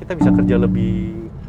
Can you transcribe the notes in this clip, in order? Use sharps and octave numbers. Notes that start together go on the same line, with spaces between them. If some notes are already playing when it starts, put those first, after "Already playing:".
G#1 A#2 F#3 D4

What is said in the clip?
kita bisa kerja lebih